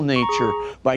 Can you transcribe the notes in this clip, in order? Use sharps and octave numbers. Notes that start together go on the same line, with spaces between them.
C#6
A#5
G#4